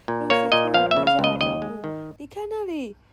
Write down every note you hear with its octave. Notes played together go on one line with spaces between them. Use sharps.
A#2
A#3 C#5
A#2 D#5
F3 F5
E5
C#3
F5
C#2
D#5
D#2 D#5
G#3
D#3